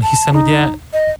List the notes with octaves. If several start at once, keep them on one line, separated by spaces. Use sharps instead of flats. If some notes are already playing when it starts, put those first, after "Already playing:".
A5
D#4
D#5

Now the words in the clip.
hiszen ugye